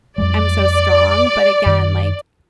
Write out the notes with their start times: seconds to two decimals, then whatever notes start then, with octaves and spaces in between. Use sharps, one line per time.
0.18 F2 F#3 G#3 D5
1.66 F#2 D#3